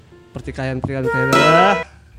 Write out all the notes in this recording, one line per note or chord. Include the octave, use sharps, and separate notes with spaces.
A#4
B4 E5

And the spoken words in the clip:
pertikaian pertikaian teh dah.